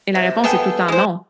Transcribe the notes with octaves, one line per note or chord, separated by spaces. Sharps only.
C3
B3 G#4 A4 G5
G#3 C5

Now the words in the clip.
Et la réponse est tout le temps non.